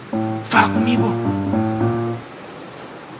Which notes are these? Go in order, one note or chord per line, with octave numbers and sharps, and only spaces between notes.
A2
G2
A2
A#2
G2
G2
A2
A#2